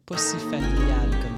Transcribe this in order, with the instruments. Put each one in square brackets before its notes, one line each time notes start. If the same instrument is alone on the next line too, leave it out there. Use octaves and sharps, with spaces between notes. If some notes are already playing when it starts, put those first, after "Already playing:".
[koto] D#3 A3 D#4
[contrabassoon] D#2
[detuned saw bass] G1 [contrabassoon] C#2 [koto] A#4 G5 G#5
[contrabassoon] G2 [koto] G#3 C#5
[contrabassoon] C2
[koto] G4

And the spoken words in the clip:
pas si familial comme